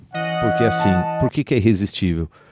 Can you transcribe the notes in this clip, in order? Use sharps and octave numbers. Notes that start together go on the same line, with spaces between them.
E3 C#4 D#5 F#5
A5